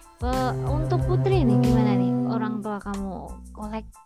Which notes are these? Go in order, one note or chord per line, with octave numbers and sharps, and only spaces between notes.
C3
B3